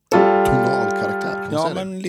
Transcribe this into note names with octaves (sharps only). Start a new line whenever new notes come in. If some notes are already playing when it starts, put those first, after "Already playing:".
G3 F4 A4